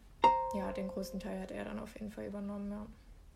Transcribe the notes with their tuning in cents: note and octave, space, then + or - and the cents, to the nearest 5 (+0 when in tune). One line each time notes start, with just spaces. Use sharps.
C5 +0 A#5 +0